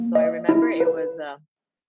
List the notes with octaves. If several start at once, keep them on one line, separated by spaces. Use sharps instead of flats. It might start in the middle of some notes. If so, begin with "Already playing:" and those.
Already playing: A#3
D#5
E4
B4